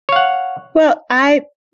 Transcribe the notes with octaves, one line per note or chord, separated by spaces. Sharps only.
C#5 F5 F#5